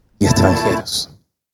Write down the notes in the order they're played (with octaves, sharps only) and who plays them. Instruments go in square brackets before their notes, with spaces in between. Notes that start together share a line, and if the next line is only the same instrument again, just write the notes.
[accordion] A#2 A3 E4 A5